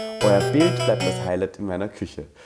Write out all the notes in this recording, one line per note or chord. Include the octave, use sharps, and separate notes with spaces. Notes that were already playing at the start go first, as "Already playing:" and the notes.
Already playing: A3
B2 B4
G4
B2 E4
E4
F#3 C#4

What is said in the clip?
Euer Bild bleibt das Highlight in meiner Küche.